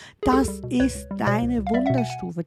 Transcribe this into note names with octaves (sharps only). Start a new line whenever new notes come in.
G#4
C#2 G4 A4
G3
B2
C#2 B4 C#5
C#2
G3
B2 C5 D5
C#2
C#2
F5
G3 D5 E5
B2 E5 F#5
F#5 G#5
F#5 G#5